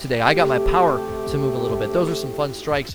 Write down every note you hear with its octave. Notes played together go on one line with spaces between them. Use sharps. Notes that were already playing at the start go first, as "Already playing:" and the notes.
C3 A3 G4